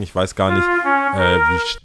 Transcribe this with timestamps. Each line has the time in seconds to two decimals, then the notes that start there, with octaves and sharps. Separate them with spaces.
0.48 F4
0.84 C#4
1.18 A#4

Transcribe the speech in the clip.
Ich weiß gar nicht, äh, wie,